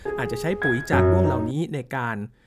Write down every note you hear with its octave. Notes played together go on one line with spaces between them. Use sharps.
G#4
G#6
F#2
D#4